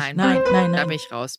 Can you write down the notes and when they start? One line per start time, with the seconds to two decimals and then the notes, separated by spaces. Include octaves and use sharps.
0.23 C4
0.34 C5
0.45 B4
0.57 C5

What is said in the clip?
Nein, Nein, nein, Da nein. bin ich raus.